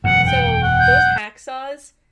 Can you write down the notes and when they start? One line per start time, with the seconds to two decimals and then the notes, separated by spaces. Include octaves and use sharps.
0.04 E1 F#2 F#5
0.26 G5
0.63 F#5
0.79 G6